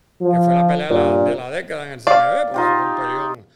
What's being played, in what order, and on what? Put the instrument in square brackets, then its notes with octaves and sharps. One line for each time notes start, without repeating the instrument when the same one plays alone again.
[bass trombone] F3
[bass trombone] G2 [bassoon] A#2
[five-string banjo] D5 F5
[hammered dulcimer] D#4 F4 G4